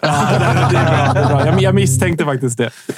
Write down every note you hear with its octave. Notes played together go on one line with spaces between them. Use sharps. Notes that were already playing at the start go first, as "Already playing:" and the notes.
G2 C3